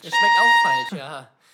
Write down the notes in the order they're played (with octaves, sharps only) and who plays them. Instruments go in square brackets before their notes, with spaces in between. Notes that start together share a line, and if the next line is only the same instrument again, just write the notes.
[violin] A#5